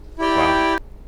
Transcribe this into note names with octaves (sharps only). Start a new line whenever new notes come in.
E4 G4 D5 G5